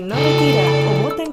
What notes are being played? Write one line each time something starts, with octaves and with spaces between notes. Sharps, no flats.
C#3 E4 A4 D5